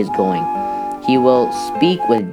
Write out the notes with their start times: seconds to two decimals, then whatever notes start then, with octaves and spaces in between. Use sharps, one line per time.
0.08 G#5
1.04 G#5
1.99 G#5